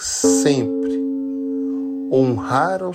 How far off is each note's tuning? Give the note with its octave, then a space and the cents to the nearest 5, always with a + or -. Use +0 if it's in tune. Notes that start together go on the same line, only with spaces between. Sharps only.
C#4 -40 A4 +20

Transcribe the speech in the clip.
sempre honrar ao